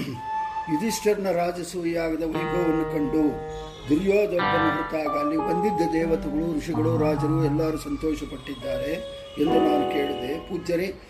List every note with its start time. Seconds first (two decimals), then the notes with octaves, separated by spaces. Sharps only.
0.16 A5
2.35 D#3
4.39 G2 D3 G3
5.05 D5
5.39 G#4
6.01 G3
6.74 A#2
6.97 E2
7.17 C#3
8.62 C#5
9.47 G#3 B3 D4 E4 F#4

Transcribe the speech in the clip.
ಯುಧಿಷ್ಠರ್ನ ರಾಜಸೂಯಾಗದ ವೈಭವವನ್ನು ಕಂಡು ದುರ್ಯೋಧೊಬ್ಬನು ಹೊರತಾಗ ಅಲ್ಲಿ ಬಂದಿದ್ದ ದೇವತೆಗಳು, ಋಷಿಗಳು, ರಾಜರು ಎಲ್ಲರೂ ಸಂತೋಷಪಟ್ಟಿದ್ದಾರೆ ಎಂದು ನಾನು ಕೇಳಿದೆ. ಪೂಜ್ಯರೇ,